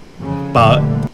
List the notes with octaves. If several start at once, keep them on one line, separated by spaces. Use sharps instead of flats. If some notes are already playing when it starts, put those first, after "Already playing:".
F2 C#3
F1 A#2 D3 G3 A3